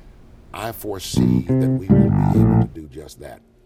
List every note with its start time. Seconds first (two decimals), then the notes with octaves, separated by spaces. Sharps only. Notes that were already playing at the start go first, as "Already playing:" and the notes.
1.17 B1
1.49 C3
1.90 C#2 A2 G3
2.08 G1
2.35 A#1 A2